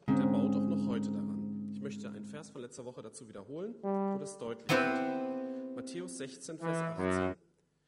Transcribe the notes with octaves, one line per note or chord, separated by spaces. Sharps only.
G#2 D3 C4 C#4
G3
B3 C4 E4 G4 B4 C5
E3
F#2